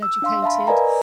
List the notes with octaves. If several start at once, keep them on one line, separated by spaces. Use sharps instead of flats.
E6
D4 F5 C6
E5 F5 A5 B5
A#4 B4 D5 D#5 G#5 A#5